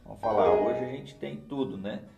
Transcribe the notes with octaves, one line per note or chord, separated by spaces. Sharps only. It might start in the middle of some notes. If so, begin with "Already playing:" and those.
G5
F#5
A#4
G#4
D#5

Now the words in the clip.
Vamos falar, hoje a gente tem tudo, né?